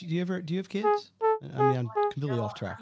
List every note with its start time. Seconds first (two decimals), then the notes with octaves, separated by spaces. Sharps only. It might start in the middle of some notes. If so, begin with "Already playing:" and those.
0.84 G#4
1.22 A4
1.59 G#4
1.96 G#4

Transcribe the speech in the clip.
Do you ever? Do you have kids? I mean, I'm completely off track.